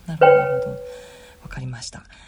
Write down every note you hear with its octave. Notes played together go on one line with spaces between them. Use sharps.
B4 C#5 G5